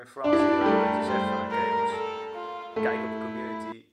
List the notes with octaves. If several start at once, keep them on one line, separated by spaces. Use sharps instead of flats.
D4 D5
E4
D4
G3
A3 A#4
G3 C5
A#4
A4
F4
A3 E4